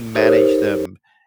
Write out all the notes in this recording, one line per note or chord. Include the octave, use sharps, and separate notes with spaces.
D#4 G4 A4 A#4 C5 C#5